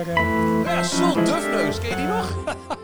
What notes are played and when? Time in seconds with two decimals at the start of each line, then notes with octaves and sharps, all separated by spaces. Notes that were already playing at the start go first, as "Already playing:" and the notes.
0.17 E3 A3 B5
0.66 F3 C5 E5
0.92 F3 F#3 C#4 D#4 E4
1.15 E3 F3 G#3 E4
1.33 G#3 D4 G4 A4 E5
1.91 F#3 F#5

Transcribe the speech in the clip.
ehm, Oh ja, Sul Dufneus. Ken je die nog?